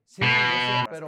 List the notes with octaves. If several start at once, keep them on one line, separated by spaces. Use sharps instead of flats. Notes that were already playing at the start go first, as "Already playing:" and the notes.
B2